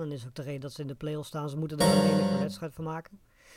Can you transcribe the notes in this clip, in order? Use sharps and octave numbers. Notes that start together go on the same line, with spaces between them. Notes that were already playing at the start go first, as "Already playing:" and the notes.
G2 F3 F#3 A#5 C#6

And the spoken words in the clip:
En is ook de reden dat ze in de playoffs staan. Ze moeten er een lelijke wedstrijd van maken.